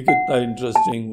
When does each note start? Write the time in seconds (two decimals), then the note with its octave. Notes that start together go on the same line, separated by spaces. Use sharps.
0.08 F#5
0.75 A5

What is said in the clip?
कितना इंटरेस्टिंग